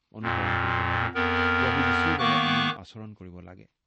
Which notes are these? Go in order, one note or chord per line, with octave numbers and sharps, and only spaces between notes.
F2 A#2
F2 B3 A#4
D#3 A#3 B3 C#6 D6 F#6